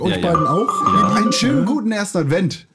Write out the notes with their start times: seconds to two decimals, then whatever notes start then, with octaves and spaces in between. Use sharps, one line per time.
0.11 D4
0.34 C5 D6
0.57 G#4
0.68 D6
0.81 D4
0.86 D6
1.04 C5 D6
1.26 C5
1.50 C5